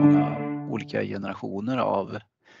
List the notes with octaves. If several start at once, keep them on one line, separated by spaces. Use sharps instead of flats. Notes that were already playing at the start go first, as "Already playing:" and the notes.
Already playing: D3 A3 D4